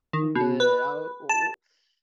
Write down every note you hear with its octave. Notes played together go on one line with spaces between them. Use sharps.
D#3
B2
B4
A5